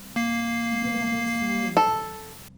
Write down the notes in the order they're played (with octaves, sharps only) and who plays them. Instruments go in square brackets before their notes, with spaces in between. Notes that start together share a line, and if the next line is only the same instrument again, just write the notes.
[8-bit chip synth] A#3 C7
[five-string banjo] A4